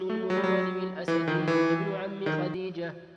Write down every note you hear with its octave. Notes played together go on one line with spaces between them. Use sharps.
A3
F#3
G3
F#3
E3
D#3
E3
D#3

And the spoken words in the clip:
المطلب الأسدي ابن عم خديجة